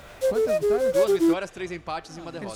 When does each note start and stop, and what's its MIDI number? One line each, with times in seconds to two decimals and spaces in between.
0.22 0.30 72
0.35 0.48 69
0.48 0.57 75
0.62 0.79 68
0.79 0.90 72
0.94 1.03 73
1.07 1.15 67
1.20 1.32 64